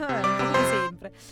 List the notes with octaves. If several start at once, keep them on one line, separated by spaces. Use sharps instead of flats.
C3
G3 D5 D6
C3
F2 C5 C6